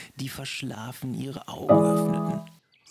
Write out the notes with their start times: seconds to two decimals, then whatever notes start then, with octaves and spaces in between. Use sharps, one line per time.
1.69 E3 G#3 D5 D#6